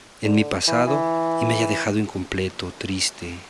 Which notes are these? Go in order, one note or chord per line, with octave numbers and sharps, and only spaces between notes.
D3
E3
E3